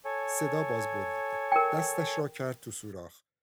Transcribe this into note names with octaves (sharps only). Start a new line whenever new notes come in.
A4 C#5 G#5
A#4 G5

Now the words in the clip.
صدا باز برید. دستش را کرد تو سوراخ